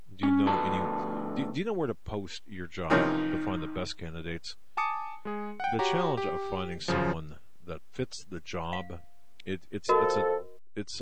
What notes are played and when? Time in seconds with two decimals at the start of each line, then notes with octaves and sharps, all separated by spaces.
0.23 C#4
0.45 D2 B2 D3 F3 B4 A5
2.90 F2 C3 D#3 E3 C#4 D#4
4.77 G#5 A5 D6 D#6 C#7
5.25 G#3 G#4
5.60 F#5 G5
5.79 F#4 G4 C#5 A#5
6.17 G4
6.88 F#2 C#3 F3
8.73 F5
9.89 F2 F#4 A4 A#4 D#5